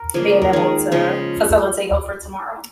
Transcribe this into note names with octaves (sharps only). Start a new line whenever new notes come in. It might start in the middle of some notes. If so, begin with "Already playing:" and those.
Already playing: A#4
C#3 F3 A#3
A#4
D#3 G#3 G#4
C#3 F3 G#3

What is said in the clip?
being able to facilitate Hope for Tomorrow?